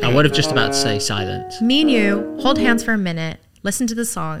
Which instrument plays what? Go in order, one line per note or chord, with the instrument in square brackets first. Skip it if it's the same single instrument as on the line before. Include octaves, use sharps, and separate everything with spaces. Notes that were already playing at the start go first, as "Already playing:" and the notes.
Already playing: [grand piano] G#4
[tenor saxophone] A#2
C#3
D#3
C#3
[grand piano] F#4
[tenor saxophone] A#2 [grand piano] D#4
[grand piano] C#4
D#4
G#3
A#3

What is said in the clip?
I would have just about to say silence. me and you hold hands for a minute, listen to the song.